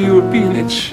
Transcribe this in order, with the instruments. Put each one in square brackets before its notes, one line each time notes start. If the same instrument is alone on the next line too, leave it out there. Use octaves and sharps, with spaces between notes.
[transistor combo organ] A#2 E4 F#4
F#3
A#2
A#3